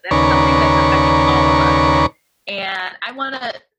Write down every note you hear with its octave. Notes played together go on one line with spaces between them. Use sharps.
D#2 C#3 B4 D5 A#5 C#6